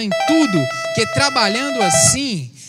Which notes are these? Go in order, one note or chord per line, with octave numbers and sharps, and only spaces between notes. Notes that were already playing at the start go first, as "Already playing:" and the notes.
E5
G5
E5
G5
E5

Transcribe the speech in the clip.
em tudo que trabalhando assim